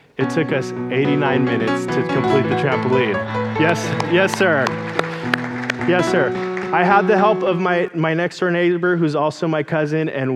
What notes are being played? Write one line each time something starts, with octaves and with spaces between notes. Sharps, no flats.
B2 C#4
F#3
B2
F#3 B3
B3
B2
C#4
F#3
C#4
E3 B3
C#4
A2
F#4
E4
E3
F#4
A2 A4
B4
A2
C#5
A2
B4
A2 A4
E3
A2
A2
E3
E3
B2
B2
B2
E4
F#3 F#4
F#3
F#3
F#3
F#3
F#3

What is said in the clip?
It took us 89 minutes to complete the trampoline. Yes, yes, sir. Yes, sir. I had the help of my, my next door neighbor, who's also my cousin, and